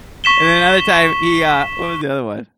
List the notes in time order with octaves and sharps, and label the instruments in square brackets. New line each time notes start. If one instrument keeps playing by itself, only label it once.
[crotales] C#6 B6 E7 G7